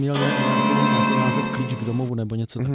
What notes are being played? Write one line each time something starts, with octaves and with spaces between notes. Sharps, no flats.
C#3 F#3 G#3 A3 B3 D4 C5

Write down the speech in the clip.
měl nějakou, nějaký název Klíč k domovu nebo něco hmm.